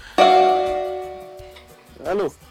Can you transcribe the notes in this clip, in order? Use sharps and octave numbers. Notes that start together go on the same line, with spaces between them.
F#4 D5 E5 F5